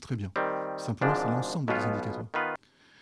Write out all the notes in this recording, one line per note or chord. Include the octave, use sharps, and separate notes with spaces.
D#3 G3 C4
G#1 G#2 F3 G#3 D4
B1 B2 B3 F4
D#3 B3 F4 B4